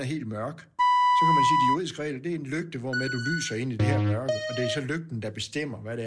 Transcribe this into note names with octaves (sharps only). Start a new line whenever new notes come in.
B5
F#6
G#2
D#5